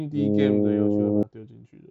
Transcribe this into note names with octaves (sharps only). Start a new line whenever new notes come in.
G#2